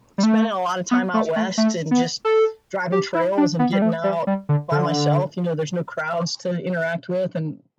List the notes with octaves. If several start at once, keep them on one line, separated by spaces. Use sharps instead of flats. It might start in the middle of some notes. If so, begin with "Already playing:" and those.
G3
A3
B3
A3
A3
A3
B3
A4
G4
E4
D4
B3
G3
A3
G3
G3
D3
D3